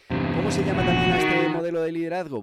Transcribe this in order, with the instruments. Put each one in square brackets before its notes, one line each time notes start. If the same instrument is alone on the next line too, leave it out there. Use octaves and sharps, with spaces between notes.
[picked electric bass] E2 G2 C3
[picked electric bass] F1 A#1 E2 [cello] F#4
[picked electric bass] D#3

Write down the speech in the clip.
¿Cómo se llama también a este modelo de liderazgo?